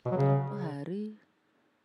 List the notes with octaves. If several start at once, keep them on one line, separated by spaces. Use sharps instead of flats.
B2
F#3
C#3